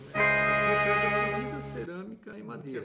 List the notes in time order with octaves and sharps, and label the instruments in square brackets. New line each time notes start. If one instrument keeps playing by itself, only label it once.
[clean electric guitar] C#2 E4 C5 [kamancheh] G#3 G#4 [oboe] D#5